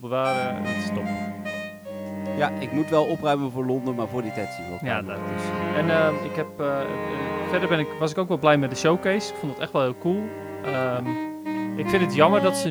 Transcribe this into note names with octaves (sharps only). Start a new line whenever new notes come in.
G2 F3 G#3 G5
D#5
F5
D#5
G2 D#3 G3 C#5
C#5
D#5
C3 G3
F5
G2 F3 G#3
C5
F2 D#3 G#3
A#4
F2 C3 G3
G#4
G2 D#3 G3
G4
D#4
A#2 G3 D#4
F4
C#4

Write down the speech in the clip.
bewaren. Dat is top. Ja, ik moet wel opruimen voor Londen, maar voor die tijd zien we elkaar Ja, nog, daarom. dus, eh, En ehm, ik heb, eh, eh, verder ben ik, was ik ook wel blij met de showcase. Ik vond het echt wel heel cool. Ehm, Ik vind het jammer dat ze